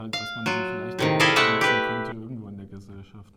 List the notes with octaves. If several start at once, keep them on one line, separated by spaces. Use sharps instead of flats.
F5
F#3 F4
A2 C3 D#3
E4 G#4 A4 D5 D#5 F5
G#3 A3 D5 E5 F#5
G4 B4